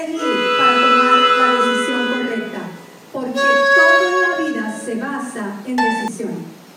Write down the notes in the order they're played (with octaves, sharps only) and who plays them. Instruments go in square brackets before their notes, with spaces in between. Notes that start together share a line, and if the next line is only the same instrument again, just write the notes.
[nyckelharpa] G#4 B4 [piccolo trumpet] E6
[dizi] C#5
[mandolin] A5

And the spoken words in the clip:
elegir para tomar la decisión correcta porque todo en la vida se basa en decisiones.